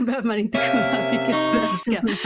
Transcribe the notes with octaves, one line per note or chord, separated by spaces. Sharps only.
C3 A#3 C#4 E5
D#4 C#6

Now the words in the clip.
behöver man inte kunna mycket svenska.